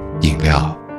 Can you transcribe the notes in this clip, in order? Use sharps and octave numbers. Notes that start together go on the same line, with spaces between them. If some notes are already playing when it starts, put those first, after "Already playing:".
Already playing: C#2
D#3
D#3